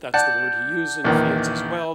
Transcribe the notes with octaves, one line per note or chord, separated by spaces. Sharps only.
D5 F#5 A5 G6
A#1 E2 D#3